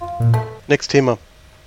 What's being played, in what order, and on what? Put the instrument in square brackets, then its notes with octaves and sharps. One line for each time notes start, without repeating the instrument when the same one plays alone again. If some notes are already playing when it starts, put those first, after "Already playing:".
Already playing: [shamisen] F4
[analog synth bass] A#2
[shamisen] A3